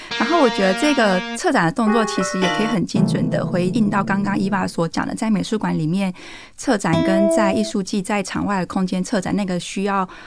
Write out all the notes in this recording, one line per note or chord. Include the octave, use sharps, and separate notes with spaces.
A#3
G4 G#4 G#5 C#6 F#6 A#6
D5 E6 B6
D#3 D4 F4 D5 A#6 B6 F#7
C3 D#3 E3 F#3 A3 A#3
E4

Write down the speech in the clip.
然后我觉得这个策展的动作其实也可以很精准的回应到刚刚伊娃所讲的，在美术馆里面策展跟在艺术季在场外的空间策展那个需要